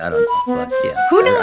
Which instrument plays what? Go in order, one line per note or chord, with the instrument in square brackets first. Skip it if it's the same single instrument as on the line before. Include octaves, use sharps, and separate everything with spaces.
[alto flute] A#4
B5
B3
C5
F#5
F#4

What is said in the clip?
I don't know, but yeah, who knows?